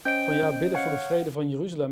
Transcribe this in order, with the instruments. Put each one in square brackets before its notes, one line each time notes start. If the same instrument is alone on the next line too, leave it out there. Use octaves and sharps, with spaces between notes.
[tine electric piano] C#4 C5 D#5 [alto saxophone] G5 [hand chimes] G6 D7
[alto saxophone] C#5 [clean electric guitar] F5 F#5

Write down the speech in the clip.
van ja, bidden voor de vrede van Jeruzalem.